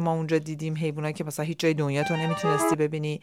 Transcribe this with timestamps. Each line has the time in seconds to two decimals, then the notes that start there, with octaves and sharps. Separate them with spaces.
2.01 G5
2.14 A#5
2.29 D5
2.44 G#4
2.59 E4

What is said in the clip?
ما اونجا دیدیم حیوانایی که مثلا هیچ جای دنیا تو نمی‌تونستی ببینی.